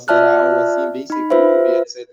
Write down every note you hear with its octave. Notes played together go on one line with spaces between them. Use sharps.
F4 D5 E5 A5 F6 F#6
D#4 B5
F4 B4 C5 E5